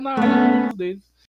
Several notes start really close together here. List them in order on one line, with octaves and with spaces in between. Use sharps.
A3 B3 C#4